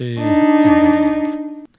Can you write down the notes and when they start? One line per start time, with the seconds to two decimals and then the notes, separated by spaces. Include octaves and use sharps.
0.20 D4 D#4